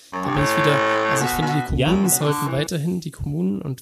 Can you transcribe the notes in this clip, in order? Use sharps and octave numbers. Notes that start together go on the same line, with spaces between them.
F#2
G2
A2
B2
B2
F#2
B2
E3
D3
E3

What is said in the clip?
Da bin ich wieder, also ich finde, die Kommunen ja, sollten weiterhin, die Kommunen und